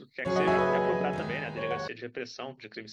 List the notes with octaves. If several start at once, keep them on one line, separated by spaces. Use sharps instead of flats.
C#3 F#3 C#4 G#4 C#5
D#5 F#5
E5 G#5
B4
D#3 G#3 D#4
C#5
F#5